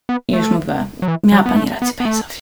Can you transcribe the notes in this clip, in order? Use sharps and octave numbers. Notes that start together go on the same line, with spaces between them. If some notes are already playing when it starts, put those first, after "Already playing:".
B3
A3
F#3
E3
F#3
B3
A3
B3
B3
A3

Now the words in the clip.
i już mówiła, miała Pani rację, Pani Zofia.